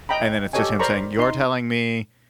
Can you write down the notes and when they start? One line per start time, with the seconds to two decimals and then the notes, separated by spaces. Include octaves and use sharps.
0.09 D#5 G5 A#5 B5
0.53 G4 A4 C#5 D#5 G#5
0.79 A#4 C5 D5 A#5 B5 C#6
1.19 D#4 C6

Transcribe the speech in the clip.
and then it's just him saying, "You're telling me